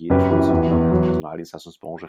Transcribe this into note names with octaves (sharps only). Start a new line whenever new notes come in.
F#2 G4 B4
E3 G4 B4
E2
E2
F#3